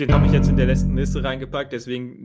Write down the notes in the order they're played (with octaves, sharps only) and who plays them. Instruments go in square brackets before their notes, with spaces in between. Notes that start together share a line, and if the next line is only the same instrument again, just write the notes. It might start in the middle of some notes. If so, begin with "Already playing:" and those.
[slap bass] F#1 D3